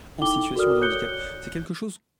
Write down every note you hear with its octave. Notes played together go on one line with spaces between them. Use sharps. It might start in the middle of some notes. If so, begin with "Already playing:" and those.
D#4 E4 A4 G5 D6 G7
F#4 A4 A#4 D5 D#6 F6
C#5 F#6 G6 C#7 G7